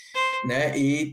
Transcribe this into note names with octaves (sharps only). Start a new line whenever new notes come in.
C5